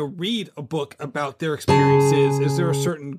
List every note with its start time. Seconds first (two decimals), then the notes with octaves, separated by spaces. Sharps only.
1.68 C#3 G#4 A5